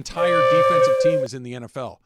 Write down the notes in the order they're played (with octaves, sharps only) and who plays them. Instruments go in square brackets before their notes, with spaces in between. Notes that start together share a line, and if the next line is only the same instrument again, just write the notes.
[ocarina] C5 [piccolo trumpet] D5